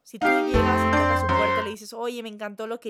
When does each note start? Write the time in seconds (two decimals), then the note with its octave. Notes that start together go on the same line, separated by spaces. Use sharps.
0.22 D#4 G4 F5
0.54 F2 A3 C4 A4
0.93 D4 C6 G6
1.29 F#2 C5